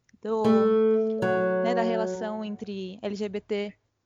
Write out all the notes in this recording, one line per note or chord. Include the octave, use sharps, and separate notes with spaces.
A3
F#3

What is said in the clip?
do, né, da relação entre LGBT